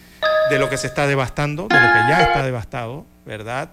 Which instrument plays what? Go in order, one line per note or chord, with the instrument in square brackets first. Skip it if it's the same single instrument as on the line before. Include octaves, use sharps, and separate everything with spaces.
[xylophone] D#5 D#6 G#6
[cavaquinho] F4 G#5
[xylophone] A#4 F5 G5